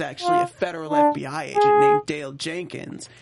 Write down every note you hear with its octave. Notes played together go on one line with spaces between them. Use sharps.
F4
D4
G#4